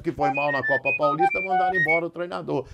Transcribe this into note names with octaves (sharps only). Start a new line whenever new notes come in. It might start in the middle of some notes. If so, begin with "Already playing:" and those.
G5
D#7
A#6
A6
D#7
D#6
G5
D7
F#5
A#6
C#7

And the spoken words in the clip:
Que foi mal na Copa Paulista, mandaram embora o treinador.